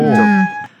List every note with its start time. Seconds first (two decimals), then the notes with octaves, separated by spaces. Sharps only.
0.12 G#5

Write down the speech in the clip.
음.